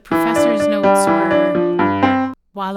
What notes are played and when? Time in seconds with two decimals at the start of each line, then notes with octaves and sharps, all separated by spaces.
0.11 E3
0.36 D4
0.60 D4
0.83 G3
1.07 E3
1.31 D4
1.55 F3
1.79 G2
2.03 C4